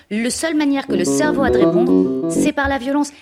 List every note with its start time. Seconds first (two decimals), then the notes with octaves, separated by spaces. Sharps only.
0.88 C#2
1.06 C#3
1.23 A#1
1.36 G#1
1.48 B2
1.61 E3
1.72 F3
1.88 F#2
2.04 C3
2.23 E3
2.35 F#1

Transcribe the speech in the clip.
La seule manière que le cerveau a de répondre, c'est par la violence.